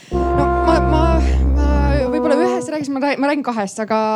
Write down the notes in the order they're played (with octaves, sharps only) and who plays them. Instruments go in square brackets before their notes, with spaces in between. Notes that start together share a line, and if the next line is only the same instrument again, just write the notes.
[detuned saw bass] C2 [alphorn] F4
[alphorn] B3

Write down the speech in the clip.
no ma, ma, ma võib-olla ühest rääkisin, ma räägin, ma räägin kahest, aga,